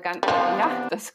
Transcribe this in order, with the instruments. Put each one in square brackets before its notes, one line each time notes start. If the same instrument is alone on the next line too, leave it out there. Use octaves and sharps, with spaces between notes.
[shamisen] G3
[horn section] C3 E3 B3 D4 [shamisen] F3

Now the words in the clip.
ganz, ja, das